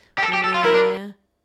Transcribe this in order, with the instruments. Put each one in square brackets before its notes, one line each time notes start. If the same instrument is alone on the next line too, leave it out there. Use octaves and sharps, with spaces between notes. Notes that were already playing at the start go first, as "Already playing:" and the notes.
[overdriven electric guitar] G4
A4
G4
A4
F4
[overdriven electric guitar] E4 [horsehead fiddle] A#4
[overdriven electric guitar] D4